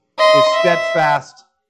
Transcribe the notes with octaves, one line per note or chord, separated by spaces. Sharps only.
D#5 C6
E5